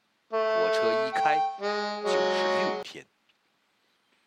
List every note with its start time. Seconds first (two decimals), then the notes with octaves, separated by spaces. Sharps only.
0.33 A3
1.14 G5
1.61 G#3
2.04 F#3 G#3 C#5